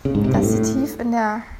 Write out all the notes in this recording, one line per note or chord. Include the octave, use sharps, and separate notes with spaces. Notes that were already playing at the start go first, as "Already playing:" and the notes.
C#3
G#2
C3
G2
A2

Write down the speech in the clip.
dass sie tief in der,